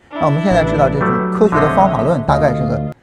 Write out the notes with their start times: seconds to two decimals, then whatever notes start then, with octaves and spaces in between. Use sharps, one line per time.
0.11 D4 E4
0.51 A1 B4
1.01 F#3 G3 A3
1.52 A#1 D3 G#3 C4 C#5 D#5 E5
2.28 D2 F4 D#5